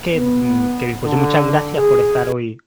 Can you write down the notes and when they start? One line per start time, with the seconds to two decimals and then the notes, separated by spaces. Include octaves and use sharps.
0.15 B3
1.05 D3
1.78 G#4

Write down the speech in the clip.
que, mm, Kevin José, muchas gracias por estar hoy,